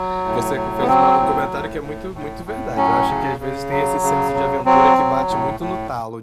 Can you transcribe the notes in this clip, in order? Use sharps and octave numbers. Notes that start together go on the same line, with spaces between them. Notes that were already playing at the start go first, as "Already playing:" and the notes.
Already playing: F#3
A2
F#3
B3
F#3 C4
A2
A2
A2
A2
A2
F#3 C#4
C#3
C#3
F#3
C#3
F#3
F#3 C4
F#3
A2
A2